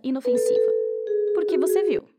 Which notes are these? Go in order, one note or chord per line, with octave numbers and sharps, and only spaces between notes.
B4
A4
B4
A4
G#4
G#4
F#4
G#4